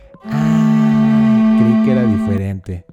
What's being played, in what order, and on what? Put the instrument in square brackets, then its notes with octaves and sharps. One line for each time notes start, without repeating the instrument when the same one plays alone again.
[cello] A3 G4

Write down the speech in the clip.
Ay, creí que era diferente.